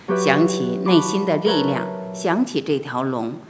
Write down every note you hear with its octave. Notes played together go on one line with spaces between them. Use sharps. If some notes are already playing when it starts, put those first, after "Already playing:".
F#3 F#4 G4 B4 E5
F#4 A5 B5 D6
A#4 B4 C#5 E5 A5 A#5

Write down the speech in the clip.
想起内心的力量，想起这条龙，